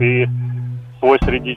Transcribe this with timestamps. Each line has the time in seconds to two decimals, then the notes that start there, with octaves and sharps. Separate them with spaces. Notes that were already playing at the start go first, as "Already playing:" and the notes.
Already playing: B2
1.22 D3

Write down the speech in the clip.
и «Свой среди